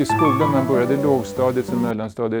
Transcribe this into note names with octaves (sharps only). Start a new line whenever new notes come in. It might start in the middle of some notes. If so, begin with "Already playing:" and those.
Already playing: E4
A2 A5
D6
C#6
E3 B5
E5
G3 D5
B4
C#5
G2 B4
G2
F#3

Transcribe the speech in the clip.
i skolan, man började i lågstadiet, sen mellanstadiet,